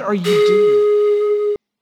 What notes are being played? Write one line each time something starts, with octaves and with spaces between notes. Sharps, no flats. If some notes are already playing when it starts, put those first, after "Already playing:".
G#4